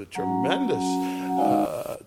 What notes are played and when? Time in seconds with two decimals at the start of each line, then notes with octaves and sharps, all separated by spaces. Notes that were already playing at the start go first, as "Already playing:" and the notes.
0.15 F#3 C#4 F#4 F#5 A#5
0.76 F#3 C#4 F#4
1.29 F#5
1.37 G#3 D#4 F#4 F5 G#5